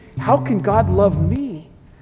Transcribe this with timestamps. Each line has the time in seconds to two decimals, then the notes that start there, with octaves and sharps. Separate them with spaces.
0.17 C3
0.70 F#1 C2 F#2 C#3
0.89 C2 F#3
1.12 F1 F#2 D3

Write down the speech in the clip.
How can God love me?